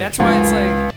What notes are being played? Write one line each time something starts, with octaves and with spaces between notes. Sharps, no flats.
C#2